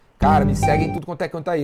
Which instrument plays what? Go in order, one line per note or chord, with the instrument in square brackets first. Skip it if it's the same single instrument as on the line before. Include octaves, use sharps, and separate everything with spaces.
[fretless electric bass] G#1 G2 [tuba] G3
[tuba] A#1 [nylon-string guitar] G5